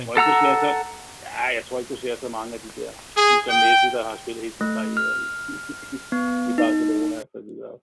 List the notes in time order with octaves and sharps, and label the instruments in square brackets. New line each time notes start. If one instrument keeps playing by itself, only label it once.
[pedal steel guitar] A4 F#5 A#5 E6
[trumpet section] G#4
G5
[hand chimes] A3
F6
B3
D#4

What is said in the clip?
Jeg tror ikke, du ser så, ja, jeg tror ikke, du ser så mange af de der, ligesom Messi, der har spillet hele sin karriere i, i, i Barcelona og så videre.